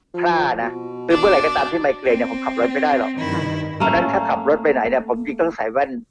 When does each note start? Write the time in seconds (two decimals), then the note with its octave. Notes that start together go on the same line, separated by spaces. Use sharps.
0.14 F3
0.61 B2
1.10 D4 D5
2.04 C4
3.17 G2 D#3 E4
3.80 A3 A#3 C#4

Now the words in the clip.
พลาดนะคือเมื่อไหร่ก็ตามที่ไมเกรนเนี่ยผมขับรถไม่ได้หรอกค่ะเพราะฉะนั้นถ้าขับรถไปไหนเนี่ยผมจริงต้องใส่แว่น